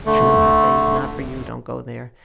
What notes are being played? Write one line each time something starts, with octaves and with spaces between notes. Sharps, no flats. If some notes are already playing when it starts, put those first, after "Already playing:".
D3 A3